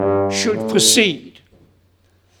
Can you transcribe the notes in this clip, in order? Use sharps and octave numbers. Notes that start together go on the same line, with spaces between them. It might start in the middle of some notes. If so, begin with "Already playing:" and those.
Already playing: G2
A2